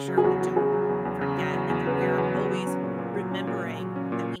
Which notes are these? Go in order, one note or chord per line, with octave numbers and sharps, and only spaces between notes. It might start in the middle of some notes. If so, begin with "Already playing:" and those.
Already playing: C#3
F#3
G#4
E2 F#4
E2
C#3 G#4
F#3
E2
E2
C#3
F#3
E2
E2
C#3 B3
F#3
E2
E2
F#3
C#4
A#2
A#2
F#3
C#4
A#2
A#2
F#3
C#4
A#2